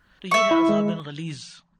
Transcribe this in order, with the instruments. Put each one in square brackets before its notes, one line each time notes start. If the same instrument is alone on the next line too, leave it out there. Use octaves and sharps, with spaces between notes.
[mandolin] E5 C#6
[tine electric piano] E4
G#3